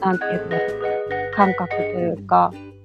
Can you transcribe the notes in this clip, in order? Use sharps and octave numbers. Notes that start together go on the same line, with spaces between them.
F#6
G#4 D#5 F#5 G#6
G#4 B4 D#5 F#5 A#6
G#4 B4 D#5 F#5
B4 F#5 A#6
A#6
B4 F#5 B6
G#4 D#5 F#5 C#7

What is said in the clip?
なんていうんだろう感覚というか